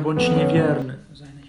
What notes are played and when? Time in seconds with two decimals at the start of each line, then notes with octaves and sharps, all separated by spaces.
0.16 F2 B3
0.36 C#4
0.55 D#3